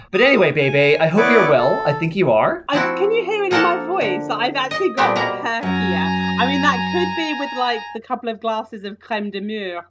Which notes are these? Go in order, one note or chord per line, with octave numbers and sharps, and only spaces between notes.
D#6
G#5
B3 E4 B4 C#5 D5 D6
A4
F3 C4 E4 F#4
F3 A#3 A4 A#4 F#5 A5
D3
D#5
A#2 G3 A3 B3 C4 G4
B2 G3 A#3 A#5
F#2 G#5 A#5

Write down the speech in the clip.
But anyway, baby, I hope you're well. I think you are. I, can you hear it in my voice? I've actually got perkier. I mean, that could be with like the couple of glasses of creme de mure